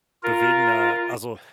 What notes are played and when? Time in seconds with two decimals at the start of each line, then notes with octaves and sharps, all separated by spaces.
0.23 F4 A#4